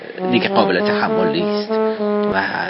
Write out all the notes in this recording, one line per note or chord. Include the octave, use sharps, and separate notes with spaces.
F#3
G3
G#3
A3
G#3
A3
G#3